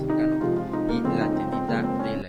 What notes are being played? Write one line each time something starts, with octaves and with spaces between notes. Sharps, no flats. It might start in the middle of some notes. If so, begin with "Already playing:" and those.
Already playing: C3 D#3 G3
D#4
C3 F3 G#3 F4
F4
D#4
A#3
C#3 F3 G#3 C4
D#4
C4
C4
C#3 F3 G#3 A#3
C4
C#4